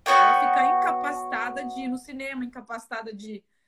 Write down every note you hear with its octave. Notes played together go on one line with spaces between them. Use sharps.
B3 F#4 C#5 G5